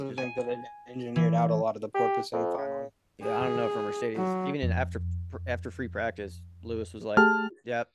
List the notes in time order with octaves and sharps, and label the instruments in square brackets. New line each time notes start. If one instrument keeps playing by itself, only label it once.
[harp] G#5
E3
[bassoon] G4
F2
C#3
[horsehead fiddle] G#4
F#3
[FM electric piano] F2
[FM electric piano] A3 G4 G#4 [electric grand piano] A5 F6